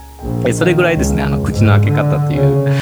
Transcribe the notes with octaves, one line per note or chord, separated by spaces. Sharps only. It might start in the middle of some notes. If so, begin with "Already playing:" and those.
A#1
D#3
C#2
G#2
D3
C#3